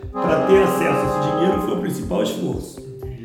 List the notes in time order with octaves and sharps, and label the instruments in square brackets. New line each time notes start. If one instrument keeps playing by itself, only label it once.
[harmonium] G3 C4 G#4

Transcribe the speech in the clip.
para ter acesso a esse dinheiro foi o principal esforço